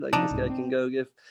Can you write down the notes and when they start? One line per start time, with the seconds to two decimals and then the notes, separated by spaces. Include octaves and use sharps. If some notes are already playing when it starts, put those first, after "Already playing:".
0.13 C3 F3 D4 D#4
0.31 C2 G#2
0.50 C4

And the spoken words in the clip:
Like this guy can go give